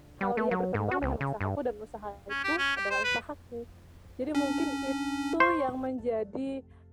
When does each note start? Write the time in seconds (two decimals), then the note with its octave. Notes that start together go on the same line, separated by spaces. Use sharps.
0.21 G3
0.37 A3
0.51 F#3
0.74 G#2
0.91 F#4
1.03 C#2
1.21 C#3
1.41 G2
2.30 C#4
2.44 G4
2.58 C#4
2.76 G4
2.90 C5
3.04 B4
4.35 C#4 D4
5.40 C5 C#6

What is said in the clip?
kalau ia berkembang dengan usahaku dan usaha itu adalah usahaku. Jadi mungkin itu yang menjadi